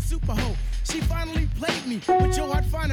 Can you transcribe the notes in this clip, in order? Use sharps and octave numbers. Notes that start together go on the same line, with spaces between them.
F#4